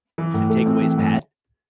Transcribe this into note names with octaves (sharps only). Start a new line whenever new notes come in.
E3
A2
A3
C4
E3
A2